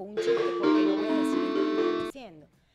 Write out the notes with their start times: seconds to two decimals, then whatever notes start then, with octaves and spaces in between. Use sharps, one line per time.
0.17 F3 A4
0.27 A#4
0.37 F4 A4
0.63 A#3 D#4 G4
0.74 A3
0.86 G3
0.96 F3 A3
1.09 C4 D#4
1.33 D4 F4
1.55 D#4 G4
1.78 F4 A4